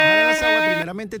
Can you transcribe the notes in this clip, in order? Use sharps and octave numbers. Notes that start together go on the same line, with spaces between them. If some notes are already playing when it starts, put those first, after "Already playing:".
Already playing: D#4
D#4